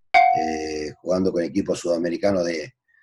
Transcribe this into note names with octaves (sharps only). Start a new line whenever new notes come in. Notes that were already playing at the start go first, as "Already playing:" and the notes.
F5 F#5